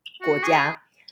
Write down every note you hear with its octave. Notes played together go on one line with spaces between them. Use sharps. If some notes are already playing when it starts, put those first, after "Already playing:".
F#4
G#4